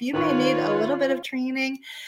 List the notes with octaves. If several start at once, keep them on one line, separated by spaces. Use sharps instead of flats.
D#3 F4 B4 C#5 C#6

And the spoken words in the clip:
You may need a little bit of training